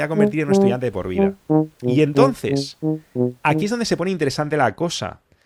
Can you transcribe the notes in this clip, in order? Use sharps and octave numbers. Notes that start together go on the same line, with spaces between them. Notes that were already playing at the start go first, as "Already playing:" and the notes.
G#3
G3
G3
D#3
B2
C#3
C#3
D#3
B2
D#3